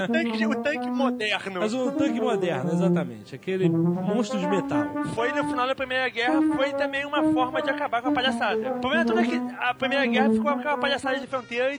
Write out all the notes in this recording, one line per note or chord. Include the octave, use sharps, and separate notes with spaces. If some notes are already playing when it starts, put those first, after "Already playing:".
A#3
A#3
A3
A3
A#3
B3
C#4
D#4
A#3
A3
G3
F#3
F#3
F3
E3
E3
F3
F#3
G#3
C4
D4
C#4
D4
D4
D4
D#4
D#4
D4
C#4
C#4
D#4
D#4
D4
D4
A#3
A3
C4
B3
A#3
A#3
A3
A#3
B3
B3
C4
A#3
A3
A3
B3
B3
C#4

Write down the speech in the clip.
né? tanque, o tanque moderno. Mas o tanque moderno, exatamente, aquele monstro de metal. Foi no final da Primeira Guerra, foi também uma forma de acabar com a palhaçada. O problema todo é que a Primeira Guerra ficou com aquela palhaçada de fronteira e